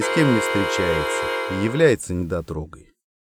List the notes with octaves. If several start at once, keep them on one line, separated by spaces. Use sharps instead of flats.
E4 F#4 G#4 A#4 C5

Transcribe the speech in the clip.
с кем не встречается и является недотрогой.